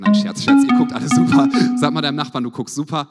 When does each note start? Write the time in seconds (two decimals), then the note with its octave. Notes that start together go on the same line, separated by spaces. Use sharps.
0.06 G#3
0.48 C#4
0.69 B3
1.11 B3
1.32 C#4
1.54 B3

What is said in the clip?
Nein, Scherz, Scherz, ihr guckt alle super. Sag mal deinem Nachbarn, du guckst super.